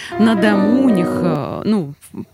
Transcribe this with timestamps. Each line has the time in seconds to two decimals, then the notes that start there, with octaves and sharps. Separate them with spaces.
0.12 F4
0.24 E4
0.37 D#4
0.50 G2 D#3 F#3 B3 D4
0.88 D#4